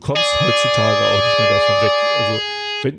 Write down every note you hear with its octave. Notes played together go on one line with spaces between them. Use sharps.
G#4 D5